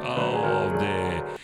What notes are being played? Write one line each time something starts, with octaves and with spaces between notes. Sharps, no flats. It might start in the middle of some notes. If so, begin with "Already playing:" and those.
Already playing: D2 D5
D3 F#3 B4
G#4
D2 A#4
D3 F#3 G#4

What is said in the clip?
Au, ovde.